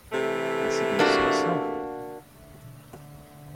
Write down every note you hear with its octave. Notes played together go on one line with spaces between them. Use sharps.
C3 E3 A3
A#3 D4 F#4